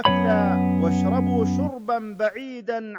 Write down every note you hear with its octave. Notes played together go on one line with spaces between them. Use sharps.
F#2 E3 B3 C#5 B5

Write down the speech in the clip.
أكلا واشربوا شربا بعيدا